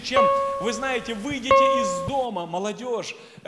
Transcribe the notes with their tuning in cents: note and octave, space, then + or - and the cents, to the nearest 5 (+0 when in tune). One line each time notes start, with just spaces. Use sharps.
C#5 -10
C#5 -40